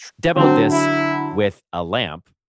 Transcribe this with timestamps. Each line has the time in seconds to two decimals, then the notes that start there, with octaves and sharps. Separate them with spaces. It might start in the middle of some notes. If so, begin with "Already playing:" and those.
0.36 D3 F#3 C4
0.72 E4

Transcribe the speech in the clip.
demoed this with a lamp,